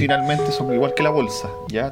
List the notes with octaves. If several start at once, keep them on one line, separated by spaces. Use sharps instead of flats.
F#5
G#4
B4
B5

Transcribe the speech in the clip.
finalmente son igual que la bolsa, ¿ya?